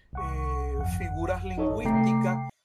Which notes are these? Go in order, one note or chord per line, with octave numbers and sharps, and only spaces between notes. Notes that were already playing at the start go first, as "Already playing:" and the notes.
C2 F#5 C#6
G1 F2 F#5
D#4 A4 C#5 D#5
G#1
C3 A3 G5 A#5 D6 C7